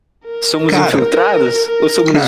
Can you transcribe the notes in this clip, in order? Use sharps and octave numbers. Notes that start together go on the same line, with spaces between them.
A#4
A#4
A#4